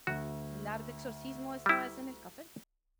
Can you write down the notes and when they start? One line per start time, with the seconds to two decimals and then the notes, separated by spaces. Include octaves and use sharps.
0.07 D2 F#4
1.66 G3 E4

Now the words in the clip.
hablar de exorcismo esta vez en el café.